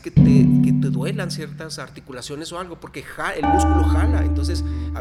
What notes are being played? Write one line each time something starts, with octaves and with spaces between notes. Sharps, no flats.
D3 F#3 A3 B3
D#2 D4